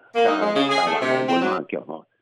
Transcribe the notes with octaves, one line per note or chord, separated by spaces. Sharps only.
A#3
D#4
G#3
C#3
G#4
A3
C3
C4
F#3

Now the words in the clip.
甲台南的文化局吼，